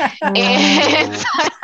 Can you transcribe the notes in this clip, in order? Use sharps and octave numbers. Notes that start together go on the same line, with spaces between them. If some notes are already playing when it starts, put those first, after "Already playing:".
G3
G#2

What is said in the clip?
and